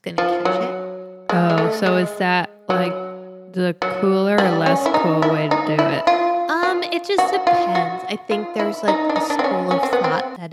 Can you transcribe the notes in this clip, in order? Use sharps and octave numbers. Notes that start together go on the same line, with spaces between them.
F3
F#3
G#3
G#3
A3
G#3
F#3
F#3
G3
C#4
E4
D#4
E4
D#4
E4
F4
F4
F#4
F4
F#4
F4
E4
D#4
D4
D#4
D4
C4
C#4
C#4
C4
B3
C4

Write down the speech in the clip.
going to catch it. Oh, so is that like the cooler or less cool way to do it? Um, it just depends. I think there's like a school of thought that